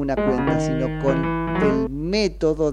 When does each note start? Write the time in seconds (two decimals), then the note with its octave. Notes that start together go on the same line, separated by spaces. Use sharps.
0.17 G#3
0.27 B2
0.38 C#3
0.47 D#3
1.08 E3
1.23 E3
1.47 E3
1.55 F#3
1.61 G#3
1.69 A3